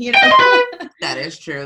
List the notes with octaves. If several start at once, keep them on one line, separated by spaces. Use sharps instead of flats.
G5
D#5
C6
B4